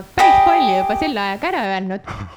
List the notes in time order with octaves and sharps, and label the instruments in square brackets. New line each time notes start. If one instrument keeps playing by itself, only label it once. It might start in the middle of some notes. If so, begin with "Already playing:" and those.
[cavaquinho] G4 G#4 D#5 B5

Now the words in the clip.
päris palju juba selle ajaga ära öelnud.